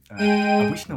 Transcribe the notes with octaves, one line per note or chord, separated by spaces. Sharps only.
G#3 G5 D#7